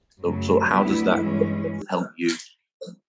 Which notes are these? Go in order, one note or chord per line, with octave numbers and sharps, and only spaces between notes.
F#2 C#3 F#3 A3
D2 D3 F#3 B3 E4
G2 E3 G#3 C#4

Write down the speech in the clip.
so, so how does that help you?